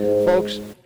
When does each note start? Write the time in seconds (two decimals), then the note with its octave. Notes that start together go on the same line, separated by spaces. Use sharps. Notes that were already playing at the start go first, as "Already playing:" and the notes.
Already playing: G#2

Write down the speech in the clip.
Folks,